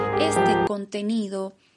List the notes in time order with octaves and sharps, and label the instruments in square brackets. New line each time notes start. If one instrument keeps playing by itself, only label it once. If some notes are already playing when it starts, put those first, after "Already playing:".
Already playing: [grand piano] G#2 G#3 C4 G#4 A#4
G4
F3 G4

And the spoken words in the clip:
este contenido,